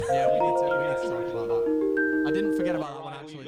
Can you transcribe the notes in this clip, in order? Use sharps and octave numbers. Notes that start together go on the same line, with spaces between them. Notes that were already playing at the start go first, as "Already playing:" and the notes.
Already playing: A#4
C5 F5
C5 D#5
F4 A#5
C5
C5 F6
C5
F4
F4
A#4
A#4
D#4
G4
D#4 G6
D#4
A#4
D#4
C5